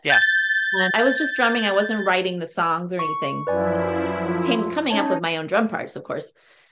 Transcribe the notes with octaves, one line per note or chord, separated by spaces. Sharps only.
G6 A6
C#6
F#2 F3 E4 B4 D5 G#5
F4
C#4 D#4 C#5 A5